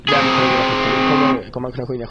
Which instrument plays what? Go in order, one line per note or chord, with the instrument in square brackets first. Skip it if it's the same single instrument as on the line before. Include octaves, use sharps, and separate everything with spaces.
[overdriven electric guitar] C4 G#4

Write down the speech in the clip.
Vem kommer vinna skytteligan? Kommer, kommer han kunna vinna